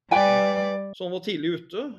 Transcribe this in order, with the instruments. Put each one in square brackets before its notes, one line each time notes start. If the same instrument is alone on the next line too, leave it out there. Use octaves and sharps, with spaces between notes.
[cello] G3 D5 [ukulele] B4 G5 G#5